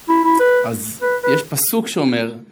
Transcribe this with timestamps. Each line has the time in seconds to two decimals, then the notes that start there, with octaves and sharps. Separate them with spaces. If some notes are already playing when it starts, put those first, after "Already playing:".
0.09 E4
0.25 E4
0.40 B4
1.02 B4
1.23 B4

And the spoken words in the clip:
אז יש פסוק שאומר,